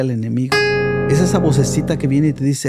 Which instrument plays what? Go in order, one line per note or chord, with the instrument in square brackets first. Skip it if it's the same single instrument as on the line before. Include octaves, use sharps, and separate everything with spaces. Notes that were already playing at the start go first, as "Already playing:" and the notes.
[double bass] F#1 C3 [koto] G#4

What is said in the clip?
al enemigo es esa vocecita que viene y te dice,